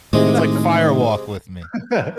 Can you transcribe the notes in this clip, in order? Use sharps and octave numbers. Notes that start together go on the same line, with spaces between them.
A2 C3 D#3 G#3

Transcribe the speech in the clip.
It's like firewalk with me.